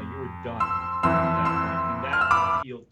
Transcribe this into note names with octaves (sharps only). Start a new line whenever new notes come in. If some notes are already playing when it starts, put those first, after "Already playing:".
Already playing: F2
C6 E6
F2 E3 C6 E6
C6 E6
F6
E6
B5 D6